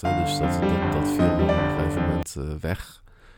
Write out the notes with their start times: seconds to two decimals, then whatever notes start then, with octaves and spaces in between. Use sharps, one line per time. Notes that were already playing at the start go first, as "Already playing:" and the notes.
0.05 G1 F5
0.24 D3
0.43 F2
0.62 G3
0.82 G1
1.01 D3
1.19 F2 D#5
1.39 G3
1.49 D5
1.58 G1
1.77 D3
1.97 F2